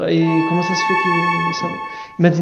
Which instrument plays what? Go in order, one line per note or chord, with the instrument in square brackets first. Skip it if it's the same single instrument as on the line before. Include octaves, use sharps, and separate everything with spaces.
[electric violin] A5 C#6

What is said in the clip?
Et comment ça se fait qu'il ça? Il m'a dit